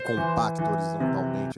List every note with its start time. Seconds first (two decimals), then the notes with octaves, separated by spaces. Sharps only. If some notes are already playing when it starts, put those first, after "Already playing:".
Already playing: C5
0.17 E3
0.59 E3
1.00 C3